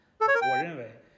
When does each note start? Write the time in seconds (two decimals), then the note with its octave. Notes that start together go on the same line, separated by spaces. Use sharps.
0.21 A4
0.28 C#5
0.35 A#4
0.42 G5